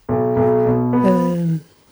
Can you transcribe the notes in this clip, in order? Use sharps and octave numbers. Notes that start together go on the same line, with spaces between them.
B1
B1
B2
B3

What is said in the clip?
Øh,